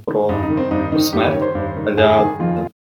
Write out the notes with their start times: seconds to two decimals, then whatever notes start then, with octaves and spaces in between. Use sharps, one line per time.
0.08 D#3
0.29 G2 D#4
0.43 D#4
0.50 D#3
0.57 C4
0.71 G2 D#4
0.92 D#3 D#4
1.13 G2 G4
1.27 C#5
1.34 D#3
1.42 C5
1.55 G2
1.77 D#3
1.98 G2 G#4
2.19 D#3
2.40 F2 F4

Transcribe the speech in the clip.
про, про смерть для е,